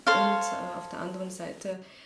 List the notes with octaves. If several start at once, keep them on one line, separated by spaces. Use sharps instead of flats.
A4 C5 C#5 F5